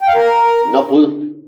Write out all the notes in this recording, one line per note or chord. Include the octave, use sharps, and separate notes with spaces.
G5
F5
A#4